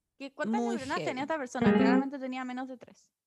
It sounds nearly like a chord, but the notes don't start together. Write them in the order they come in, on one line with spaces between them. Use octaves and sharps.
A#3 G#3 G3 G#4 C4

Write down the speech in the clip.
que ¿Cuántas muy neuronas heavy. tenía esta persona? Claramente tenía menos de tres.